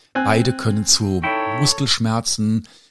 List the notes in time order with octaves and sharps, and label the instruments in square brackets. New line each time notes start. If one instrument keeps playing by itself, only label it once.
[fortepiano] C4 G#5 F#6
[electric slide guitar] D#4 E4 G5 [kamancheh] A4 C#5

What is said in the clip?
Beide können zu Muskelschmerzen,